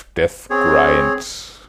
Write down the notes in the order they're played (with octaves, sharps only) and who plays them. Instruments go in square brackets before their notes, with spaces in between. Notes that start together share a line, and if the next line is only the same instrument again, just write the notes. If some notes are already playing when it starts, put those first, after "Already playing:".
[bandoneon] C4 G#4 C#5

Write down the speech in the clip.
Death Grind